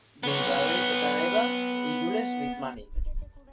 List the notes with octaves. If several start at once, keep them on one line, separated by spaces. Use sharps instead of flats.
B3 C#5